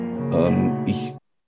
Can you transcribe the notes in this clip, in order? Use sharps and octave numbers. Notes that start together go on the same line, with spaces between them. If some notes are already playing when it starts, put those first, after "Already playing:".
Already playing: F#2 F3 A#3
C#3
A#2 A3 D#4 F#4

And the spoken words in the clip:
ähm, ich